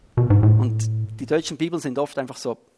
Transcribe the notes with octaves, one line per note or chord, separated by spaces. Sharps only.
B2
G#2
A2